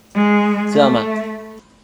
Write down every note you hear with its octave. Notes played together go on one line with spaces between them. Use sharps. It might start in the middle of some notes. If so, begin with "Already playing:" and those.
G#3
A3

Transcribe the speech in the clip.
知道吗？